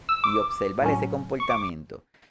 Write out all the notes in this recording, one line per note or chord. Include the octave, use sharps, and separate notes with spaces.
E6
D6
A2 F#3 C#4
C#6
D6